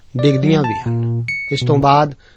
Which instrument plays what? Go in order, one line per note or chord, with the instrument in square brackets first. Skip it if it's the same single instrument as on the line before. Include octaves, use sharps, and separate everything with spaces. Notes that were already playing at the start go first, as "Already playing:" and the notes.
[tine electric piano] D5
F#3
A5
A#2
C#7
B2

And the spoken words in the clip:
ਡਿੱਗਦੀਆਂ ਵੀ ਹਨ। ਇਸ ਤੋਂ ਬਾਅਦ